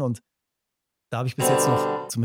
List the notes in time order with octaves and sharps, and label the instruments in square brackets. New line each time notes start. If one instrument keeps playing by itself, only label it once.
[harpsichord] B2 C4 [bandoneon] D3 G3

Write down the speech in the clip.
Und da habe ich bis jetzt noch